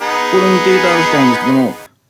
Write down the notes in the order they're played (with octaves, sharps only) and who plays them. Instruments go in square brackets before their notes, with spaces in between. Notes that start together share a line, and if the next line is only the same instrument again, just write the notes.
[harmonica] B3 D#4 G#4